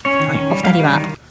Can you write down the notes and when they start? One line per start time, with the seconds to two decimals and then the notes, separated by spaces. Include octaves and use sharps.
0.05 C#4 C#5
0.20 D#3
0.35 C#4
0.50 G3
0.63 G3 F5
0.79 G3
0.93 D#3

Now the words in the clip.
はい。お二人は